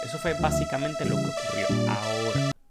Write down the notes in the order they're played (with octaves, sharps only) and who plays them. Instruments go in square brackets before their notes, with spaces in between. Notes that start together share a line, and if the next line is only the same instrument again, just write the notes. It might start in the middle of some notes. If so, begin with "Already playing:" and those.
Already playing: [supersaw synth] E5
[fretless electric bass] D2 C#3 F3
[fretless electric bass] C#3 E3 G3 [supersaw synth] E5
[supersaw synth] D5
[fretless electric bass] A#2 G3 D4
[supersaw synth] E5
[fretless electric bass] C#3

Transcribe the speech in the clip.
Eso fue básicamente lo que ocurrió. Ahora,